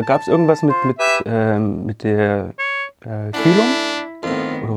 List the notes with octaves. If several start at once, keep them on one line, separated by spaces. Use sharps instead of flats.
A5
F4 C5
G4 B4 E5 G#5
C#5
A3 C#4 D4 E4 F#5
F2 A2 D#3 B3 F4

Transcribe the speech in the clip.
gab es irgendwas mit, mit, ähm, mit der äh, Kühlung. Oder